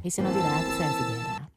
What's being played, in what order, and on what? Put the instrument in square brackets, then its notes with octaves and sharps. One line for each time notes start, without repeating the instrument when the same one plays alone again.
[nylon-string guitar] E3 A#3 C4 [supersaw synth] A5 E6